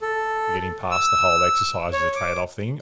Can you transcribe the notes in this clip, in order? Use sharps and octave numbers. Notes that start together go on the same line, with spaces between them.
A4
E6
C#5
D6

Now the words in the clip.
for getting past the whole exercise as a trade off thing.